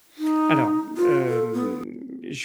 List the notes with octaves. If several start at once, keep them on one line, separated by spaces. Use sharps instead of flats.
D#4
F4
A4
B3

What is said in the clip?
Alors, euh,